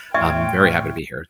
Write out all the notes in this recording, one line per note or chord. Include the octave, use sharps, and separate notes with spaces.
A2 E5 G5 C6 C#6 F6 G#6